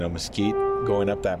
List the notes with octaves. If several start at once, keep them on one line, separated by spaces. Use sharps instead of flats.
G4